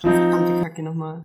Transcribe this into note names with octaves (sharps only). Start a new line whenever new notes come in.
F3 C4 D#4